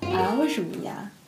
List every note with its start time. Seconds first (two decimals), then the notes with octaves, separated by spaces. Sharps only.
0.02 F4
0.10 F#4
0.19 A#4